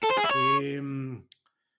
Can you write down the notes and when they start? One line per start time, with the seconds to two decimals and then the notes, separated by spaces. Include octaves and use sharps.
0.04 A4
0.11 C5
0.17 G#4
0.24 E4
0.31 C#5